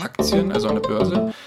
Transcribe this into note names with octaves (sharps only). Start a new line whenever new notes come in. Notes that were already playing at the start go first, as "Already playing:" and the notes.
D2
G3
G#4
D3
C5
F#2
A2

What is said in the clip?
Aktien, also an der Börse.